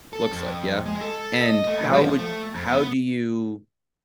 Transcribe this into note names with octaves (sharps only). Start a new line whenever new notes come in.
A4
F2
G#3
A4
D#5
A3
F3
A3
F2
B3